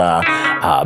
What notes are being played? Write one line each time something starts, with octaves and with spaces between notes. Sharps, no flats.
E4
C#3 D#4
C#4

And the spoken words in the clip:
uh, uh,